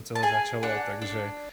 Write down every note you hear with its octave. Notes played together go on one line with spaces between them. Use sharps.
A5
G#4 G#5
D4 F#5
D4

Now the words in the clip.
celé začalo, takže